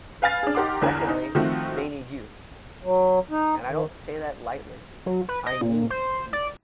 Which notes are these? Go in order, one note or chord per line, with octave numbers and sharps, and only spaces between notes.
B4 F5 G#5 F6 A6
D4 G#4
D#4 G4 A#4 F#5 C6 D6
G1 E2 D4 A#4 G#5
D#4
D#3 F3 A3 C4 F#4
F#3
D#4
D#3
F#3
B4
D#5
A#2
C5
D5